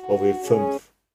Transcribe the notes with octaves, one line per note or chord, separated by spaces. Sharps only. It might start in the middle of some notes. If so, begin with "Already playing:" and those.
Already playing: F#4
C#3 G#3 C#4 G#4